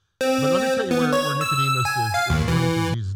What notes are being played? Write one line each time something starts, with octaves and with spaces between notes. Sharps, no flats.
C4
B3
C#5
E6
G#5
F5
D#2
E3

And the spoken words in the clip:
But let me tell you where, where Nicodemus is, is learning from Jesus.